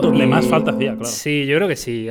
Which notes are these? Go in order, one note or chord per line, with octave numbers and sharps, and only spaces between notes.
A3 C4 B4 C5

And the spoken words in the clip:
Donde y... más falta hacía, claro. Sí, Sí, yo creo que sí.